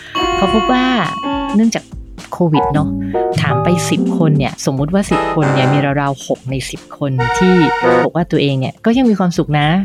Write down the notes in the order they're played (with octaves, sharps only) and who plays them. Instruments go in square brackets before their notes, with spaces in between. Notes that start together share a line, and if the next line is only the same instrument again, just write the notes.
[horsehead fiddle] F4 F#4 [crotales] C#6 F#7
[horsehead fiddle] C#4 A5
[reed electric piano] A#4 C#5 F#5 G#5 A5 B5
G#2 G3 C#4
F4 F#4 A#4 D#5 F#5
G2 A#2 D3 E3
A2 D#3 G4 D5 G#5 D#6
F#3 A3 B3 C4 G4
[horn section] E3 G3 G#4 A4 D#5
G#2 B2 G3 C4
[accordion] A#4 F#5 A#5
[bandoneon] B2 F3 B3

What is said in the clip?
เขาพบว่าเนื่องจากโควิดเนาะ ถามไป 10 คนเนี่ยสมมุติว่า 10 คนเนี่ยมีราวๆ6ใน 10 คนที่ บอกว่าตัวเองเนี่ยก็ยังมีความสุขนะ